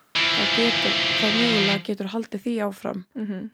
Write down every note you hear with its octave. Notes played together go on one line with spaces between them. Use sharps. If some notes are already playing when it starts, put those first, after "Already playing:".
E3 F3